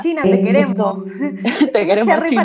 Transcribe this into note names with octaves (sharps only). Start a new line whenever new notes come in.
F#3 G3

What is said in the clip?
China, te queremos. Eso, te queremos, China.